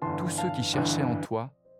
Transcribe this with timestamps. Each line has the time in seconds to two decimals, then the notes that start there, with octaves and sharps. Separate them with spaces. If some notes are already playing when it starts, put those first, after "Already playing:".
0.02 G1 G2 E3 A5 C6
0.38 F5 A5
0.73 G1 G2 E3